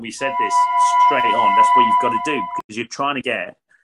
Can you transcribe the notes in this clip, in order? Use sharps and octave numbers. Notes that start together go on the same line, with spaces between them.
F5 B5